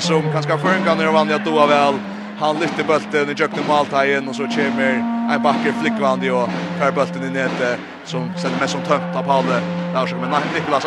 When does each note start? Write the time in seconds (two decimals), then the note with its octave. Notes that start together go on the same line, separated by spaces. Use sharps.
0.04 F3
0.13 E3
0.22 D#3
0.32 D3
0.65 F#3
0.70 G3
1.09 G#3
1.48 A#3
1.87 A3
1.96 G#3
2.04 G3
2.14 G#3
4.20 A#3
5.75 A#3
5.85 A#3
5.92 A3
5.99 G#3
6.07 G3
6.14 F#3
6.45 F#3
6.54 F3
8.09 E3
8.28 F#3
8.34 F3
8.61 F3
10.42 E3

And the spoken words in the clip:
som kanskje føringan er vanlig at doa vel. Han lyfter bulten i jøkken maltagen, och så kommer en backer flickvandi och fær bulten i nete, som sender mest som tömt av Palle. Där så kommer Niklas